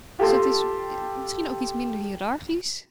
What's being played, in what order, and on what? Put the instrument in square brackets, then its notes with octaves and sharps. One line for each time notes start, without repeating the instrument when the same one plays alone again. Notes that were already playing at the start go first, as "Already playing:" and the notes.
[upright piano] F4 G4 A4 G5 A5 C6